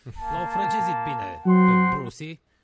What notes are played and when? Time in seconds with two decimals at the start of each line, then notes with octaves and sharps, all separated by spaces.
0.17 A#3 A5
1.46 F#3 C4 F#5 C6